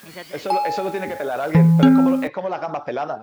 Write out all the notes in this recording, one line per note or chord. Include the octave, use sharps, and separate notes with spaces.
G#5
E3
C4